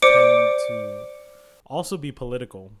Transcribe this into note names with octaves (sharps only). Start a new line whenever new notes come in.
C5 D5 D6 C#7 D7